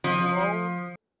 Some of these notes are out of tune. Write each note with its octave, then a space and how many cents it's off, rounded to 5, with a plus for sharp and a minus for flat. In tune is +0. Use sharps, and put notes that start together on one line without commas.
F3 +15